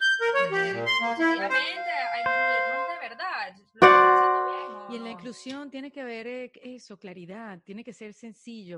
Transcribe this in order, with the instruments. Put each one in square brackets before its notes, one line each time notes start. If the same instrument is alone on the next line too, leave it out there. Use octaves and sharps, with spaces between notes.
[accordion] G6
A#4
C#5
G4
A#2
C6
A#3
E4
G3
C5
[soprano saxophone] F5
[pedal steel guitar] C5
[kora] F#4 C5 D5 F#5